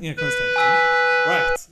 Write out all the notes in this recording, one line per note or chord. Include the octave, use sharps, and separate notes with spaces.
B4
G#5 E6 B6